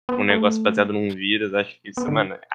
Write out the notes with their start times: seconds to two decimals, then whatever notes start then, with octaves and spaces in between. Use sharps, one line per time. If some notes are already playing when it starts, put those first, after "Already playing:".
0.09 B3
0.30 A3
1.97 B3
2.08 D3